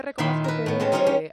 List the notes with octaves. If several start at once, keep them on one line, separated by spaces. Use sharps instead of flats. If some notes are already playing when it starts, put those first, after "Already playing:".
A#2 D#3 D#4 E4 B5 C6
A#4 B4
A2 B3
G#3 C4 C#4 A5
G3 D#4 F4 G#4 C#5 F5
C#4 G4